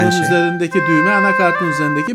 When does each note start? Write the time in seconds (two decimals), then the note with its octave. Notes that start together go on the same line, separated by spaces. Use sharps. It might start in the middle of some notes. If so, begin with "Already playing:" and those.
Already playing: G5
0.73 C5
1.55 D5
1.64 C5